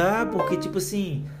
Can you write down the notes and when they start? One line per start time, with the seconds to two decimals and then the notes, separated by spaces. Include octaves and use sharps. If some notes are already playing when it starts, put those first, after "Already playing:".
0.19 D#4
0.29 A4
0.39 C5
0.49 D#4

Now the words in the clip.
entregar, porque, tipo assim,